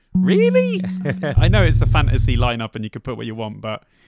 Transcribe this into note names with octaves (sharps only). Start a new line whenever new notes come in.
F#3
D1 G2 A#2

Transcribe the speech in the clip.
really. I know it's a fantasy lineup and you could put what you want, but